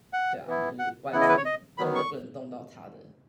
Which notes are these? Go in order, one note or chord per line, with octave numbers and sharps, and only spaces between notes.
F#5
E3 B3 E4
F#5
C#3 E3 B3 E4 F#5
D#5
B4
C#5
D#5
D#3 F#3 B3 B5
C#6